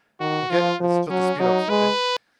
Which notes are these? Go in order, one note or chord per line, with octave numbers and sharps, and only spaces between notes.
D#3 F#4
F3 F4
F3
F#3 C#4
F#3 D#4
G#3 B4